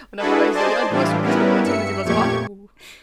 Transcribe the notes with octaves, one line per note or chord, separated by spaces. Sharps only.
D4 E4 F#4 G#4 A4 B4
C5 D5 D#5 G#5 A5 C6
A2 E3 G3 D4 E4 F4
G3 B3 C#4 E4 A#4 B4
G2 E5 C#7
F2 A#2 A3 G4 C#6 G#6